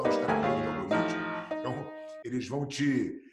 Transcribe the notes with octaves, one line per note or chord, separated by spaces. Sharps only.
G3 A#3 B3 D#4
D2 G2 A3 A#3 A#4 G#5
D#2 F4 G#4 C#5
A1 F3 D#4
D#4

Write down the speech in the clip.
hora os caras mudam de algoritmo. Então, eles vão te.